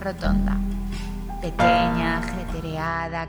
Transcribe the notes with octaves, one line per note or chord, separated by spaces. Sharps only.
E1 G3
A#1 F5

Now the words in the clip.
Rotonda, pequeña, jetereada,